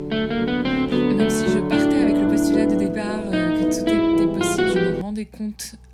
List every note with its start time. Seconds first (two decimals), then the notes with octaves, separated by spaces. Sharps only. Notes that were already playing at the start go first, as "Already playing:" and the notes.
Already playing: D3 F#3
0.12 D2 A3
0.30 A#3
0.38 D3 F#3
0.48 B3
0.65 D2 C4
0.92 D3 F#3 B3
1.19 D2 A3
1.46 D3 F#3
1.72 A2 D4
1.99 F#3 B3 E4
2.26 A2
2.52 F#3 B3 E4
2.80 A2
3.06 F#3 B3 E4
3.33 A2 D#4
3.60 F#3 B3 E4
3.87 G#2 E4
4.13 E3 G3 B3
4.40 G#2 F4
4.58 F#4
4.67 E3 G3 B3
4.76 G4